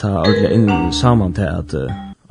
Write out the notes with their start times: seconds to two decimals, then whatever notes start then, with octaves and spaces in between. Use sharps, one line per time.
0.24 G#3 G#4 A#4 B4
0.67 D2 D4 F#5 A#5
1.89 G3